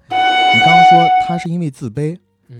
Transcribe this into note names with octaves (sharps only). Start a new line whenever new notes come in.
F#5